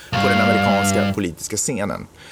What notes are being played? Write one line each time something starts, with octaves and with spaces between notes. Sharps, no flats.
C2 G2 F5